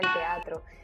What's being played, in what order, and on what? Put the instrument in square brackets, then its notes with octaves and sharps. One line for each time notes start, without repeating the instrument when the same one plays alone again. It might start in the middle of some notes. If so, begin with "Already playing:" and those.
[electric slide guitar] F#4 [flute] A5